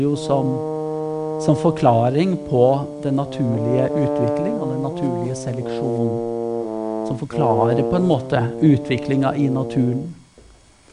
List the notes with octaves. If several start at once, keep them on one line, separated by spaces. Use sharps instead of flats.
D#3
D3
C3
D3
D3
D#3
F3
C3
A#2
A2
A#2
C3
A#2
D3
A#2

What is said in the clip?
jo som, som, forklaring på den naturlige utvikling og den naturlige seleksjonen. Som forklarer på en måte utviklinga i naturen.